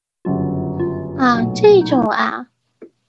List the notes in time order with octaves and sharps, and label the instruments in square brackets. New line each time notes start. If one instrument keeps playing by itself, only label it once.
[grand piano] G1 F#2 C#3 F#3 [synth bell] F4
[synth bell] F4
[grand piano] B1 A#2 F#3 A3
[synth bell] D#4
E4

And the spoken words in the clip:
啊，这种啊，